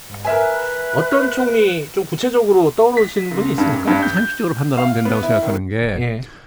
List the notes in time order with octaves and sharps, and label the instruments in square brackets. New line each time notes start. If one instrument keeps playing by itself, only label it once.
[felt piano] A#4 E5 G#5 [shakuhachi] B4
[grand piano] B6
C#2
G2
F#2
G2
G6
G6
F5
B3
E4
D#3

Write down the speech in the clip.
어, 어떤 총리 좀 구체적으로 떠오르시는 분이 있습니까? 하여튼 상식적으로 판단하면 된다고 생각하는 게 예.